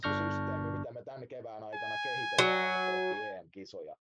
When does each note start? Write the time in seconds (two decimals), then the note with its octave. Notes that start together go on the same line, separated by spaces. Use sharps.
0.03 G1 D4 C#6 F6 G6 A#6
1.74 G#5
2.38 F#3